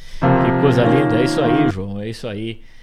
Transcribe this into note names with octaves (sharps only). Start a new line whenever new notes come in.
F2 C3 F3 A#3
D#3 A#3 C#4 F4
D#3 A#3 F4